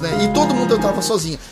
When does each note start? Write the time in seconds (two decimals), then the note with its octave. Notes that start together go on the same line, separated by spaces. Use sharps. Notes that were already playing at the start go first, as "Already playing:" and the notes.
Already playing: C#3
0.12 G#3 F5
0.34 F3 G#5
0.42 A#5
0.48 G#5
0.56 F3 A#5
0.79 D#3 G#5